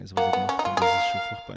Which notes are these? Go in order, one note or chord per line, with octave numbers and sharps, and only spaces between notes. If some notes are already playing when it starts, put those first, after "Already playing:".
A#3 F#5
B3
C#4
D#4
F4
G#4
A#4 F5